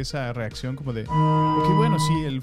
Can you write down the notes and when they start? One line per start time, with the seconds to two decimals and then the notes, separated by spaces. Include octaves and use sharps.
1.09 D#3 B5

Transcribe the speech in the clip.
esa reacción como de, ok, bueno, sí, él